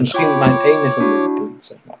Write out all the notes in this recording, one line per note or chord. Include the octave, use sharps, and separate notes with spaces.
F4 C#5 G5 B5 D6
D4 E4 F#4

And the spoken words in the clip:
misschien mijn enige minpunt, zeg maar.